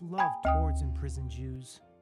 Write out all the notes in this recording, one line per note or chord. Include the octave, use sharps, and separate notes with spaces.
G5 G#5 A#5 B5 D#6 G#6
D2 G5 D#6